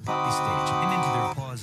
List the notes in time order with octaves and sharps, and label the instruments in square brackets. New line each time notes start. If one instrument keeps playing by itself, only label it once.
[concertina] C4 D#4 F#4 B5 D6 D#6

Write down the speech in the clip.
puppy stage and into their paws